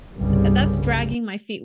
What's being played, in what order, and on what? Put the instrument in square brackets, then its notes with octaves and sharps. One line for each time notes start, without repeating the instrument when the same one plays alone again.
[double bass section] G1 C2 G2 C#3 G3